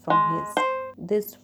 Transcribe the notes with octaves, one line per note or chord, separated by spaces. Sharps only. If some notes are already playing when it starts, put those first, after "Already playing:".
G#3
C5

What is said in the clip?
from his this